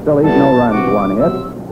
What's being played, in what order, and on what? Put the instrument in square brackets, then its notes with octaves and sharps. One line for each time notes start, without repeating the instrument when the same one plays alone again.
[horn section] G3 B3 E4 A4 [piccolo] A5
[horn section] C3 E3 B3 F#4 [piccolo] D6
[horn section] C3 F#3 [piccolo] E6